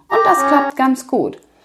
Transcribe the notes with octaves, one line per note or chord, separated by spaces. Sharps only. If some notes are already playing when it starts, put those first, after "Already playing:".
G4 A#5
C#4